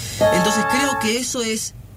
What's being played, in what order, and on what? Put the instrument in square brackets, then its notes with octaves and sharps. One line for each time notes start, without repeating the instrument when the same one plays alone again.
[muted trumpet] C#4 [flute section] A4 A5 G#6 [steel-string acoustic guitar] D#5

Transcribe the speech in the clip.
Entonces creo que eso es